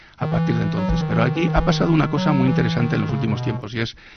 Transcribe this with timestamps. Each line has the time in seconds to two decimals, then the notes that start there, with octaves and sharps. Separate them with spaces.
0.22 D#3
0.32 E3
0.78 F#3
0.89 E3
1.01 D#3
1.12 E3
1.24 D#3
1.36 E3
1.48 D#3
1.59 E3
1.70 D#3
2.17 F#3
2.47 E3
2.78 D#3
3.09 C#3
3.27 C#3
3.32 B2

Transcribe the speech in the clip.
a partir de entonces. Pero aquí ha pasado una cosa muy interesante en los últimos tiempos y es